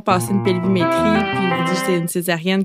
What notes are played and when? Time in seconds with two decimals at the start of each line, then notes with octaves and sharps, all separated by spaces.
0.10 A#2
0.28 A#2
0.45 E4
0.63 A#2
0.80 C3 E4
0.98 E2
1.15 G3 G4
1.33 C3
1.51 E3 C4
1.68 G3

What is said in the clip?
passer une pelvimétrie, puis vous dit que c'est une césarienne